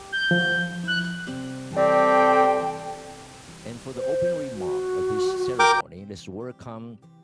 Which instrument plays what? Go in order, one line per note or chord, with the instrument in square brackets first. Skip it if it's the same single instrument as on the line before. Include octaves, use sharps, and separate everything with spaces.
[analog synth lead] G6
[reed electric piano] F3
[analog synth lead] F#6
[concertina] C4 G4 [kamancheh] A4 G5 [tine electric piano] D5
[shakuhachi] C5
F#4
[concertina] A#4 G5 D6